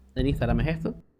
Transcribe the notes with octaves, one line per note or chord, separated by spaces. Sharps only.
C3
D3
C3
E3
E3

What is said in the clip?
en Instagram es esto,